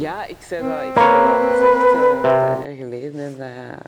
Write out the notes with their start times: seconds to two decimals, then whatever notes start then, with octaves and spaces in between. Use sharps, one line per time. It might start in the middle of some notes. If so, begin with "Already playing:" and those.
0.60 C4
0.96 A#3 A#4 B4 C#5
2.24 C3